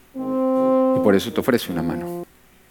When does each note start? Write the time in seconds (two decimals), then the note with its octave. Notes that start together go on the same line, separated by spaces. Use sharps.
0.16 G#2 D#3 C4
0.53 F2 C3 D#3
0.91 F2 D#3
1.28 F2 D#3
1.64 G#2 D#3 F3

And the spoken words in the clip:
Y por eso te ofrece una mano.